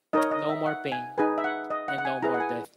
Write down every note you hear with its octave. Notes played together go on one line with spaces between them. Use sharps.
D#4 A#4 C#5 D#5
D#5
E5
F#5
G#5
D#4 G#4 B4 G#5
E5
F#5
D#5
F#5
F#5
G#5
E4 G#4 B4 A#5
F#5
G#5